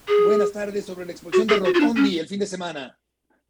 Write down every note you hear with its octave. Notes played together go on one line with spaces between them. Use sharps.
G#4
F#4
G#4
F#4
F4
D4
C#4